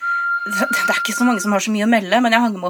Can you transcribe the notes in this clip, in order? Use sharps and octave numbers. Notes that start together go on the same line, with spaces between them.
F6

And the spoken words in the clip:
Det er ikke så mange som har så mye å melde, men jeg hang meg